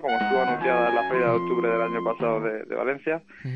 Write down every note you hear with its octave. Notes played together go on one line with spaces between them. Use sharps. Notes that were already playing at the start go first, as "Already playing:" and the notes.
F#5
G#2 G#3
F#2 F#3
D#2 D#3
F2 F3 G#5
F#2 F#3
D#3
F2 F3 C6
C6
D#2 D#3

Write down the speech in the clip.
como estuvo anunciada en la feria de octubre del año pasado de, de Valencia.